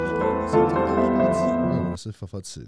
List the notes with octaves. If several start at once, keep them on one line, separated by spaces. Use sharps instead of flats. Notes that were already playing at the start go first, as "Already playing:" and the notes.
Already playing: E2 B4
A3
A4 C5
C4
E2 F4 A4
G3 A4 C5
B3 C5 E5
F2 C5 E5
B3
F2